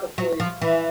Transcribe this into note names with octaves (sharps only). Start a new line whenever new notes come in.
F#3
F3
E3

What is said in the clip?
такой у